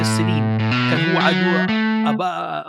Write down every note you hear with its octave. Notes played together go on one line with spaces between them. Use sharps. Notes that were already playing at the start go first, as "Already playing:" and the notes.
Already playing: A2
A2
B2
E3
F#3
A3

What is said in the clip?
السنين؟ كان هو عدو أبا